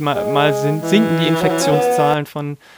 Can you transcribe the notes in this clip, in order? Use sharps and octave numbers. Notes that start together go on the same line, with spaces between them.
G#3
E3
F#3
E3
C#4
B3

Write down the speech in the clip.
Mal, mal sind, sinken die Infektionszahlen von